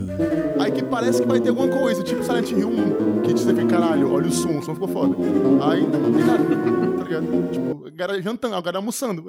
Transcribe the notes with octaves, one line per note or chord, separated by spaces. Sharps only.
D5
E3 D5
D#3 E5
D#5
D3
C#3 A4
C3 B4
A#2
B2
A#2
A2
F2 C5
E2 B4
G#4
F2 G4
G4
F2
F#2 F#4
F4
G#2 G4
A4
A2 B4
G#2
A2
F4
A#2
B2 E4
A#2 D#4
A#2 E4
A2
E4
F#2 F4
F2
E2
F2
F#2
F2
G#2 G#4
G2 G4
C3
C#3 F4
D3 E4
D#3 D#4
D3 D#4
E4
A#2
D#3 F#4
F4
E3 F#4
D3
A2
A#2
F2
E2 A#4
F2
C3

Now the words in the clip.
nada. Aí que parece que vai ter alguma coisa, tipo Silent Hill 1, que você fica, caralho, olha o som, o som ficou foda. Aí não, não tem nada, tá ligado? Tipo, a galera jantando, a galera almoçando.